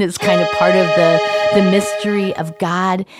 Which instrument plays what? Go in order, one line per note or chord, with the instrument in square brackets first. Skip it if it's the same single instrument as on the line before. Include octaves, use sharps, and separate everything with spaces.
[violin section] G#4 D#5